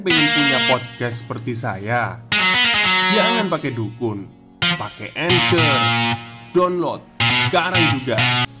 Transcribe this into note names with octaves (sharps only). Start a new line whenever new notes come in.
B3
A#3
G#3
F#3
B3
A#3
G#3
F#3
F3
B2
A#2
A#2
A#2
B2
A#2
B2